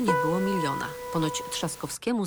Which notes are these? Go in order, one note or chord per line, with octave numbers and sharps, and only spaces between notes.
B4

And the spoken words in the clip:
nie było miliona. Ponoć Trzaskowskiemu